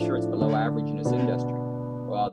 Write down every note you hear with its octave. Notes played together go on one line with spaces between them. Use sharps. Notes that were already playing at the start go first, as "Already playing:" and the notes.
Already playing: A2 F3 A3 D4
D3 A3 D4
B2 B3 D4